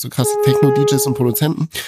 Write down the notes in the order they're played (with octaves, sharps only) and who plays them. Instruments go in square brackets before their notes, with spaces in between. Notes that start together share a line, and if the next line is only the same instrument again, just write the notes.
[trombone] G#4